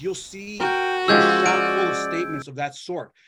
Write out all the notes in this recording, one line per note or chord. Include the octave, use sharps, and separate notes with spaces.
F#4 A#4 G5
F3 G#3 C#4 G4 E6 G6 G#6
C#4 D5 D7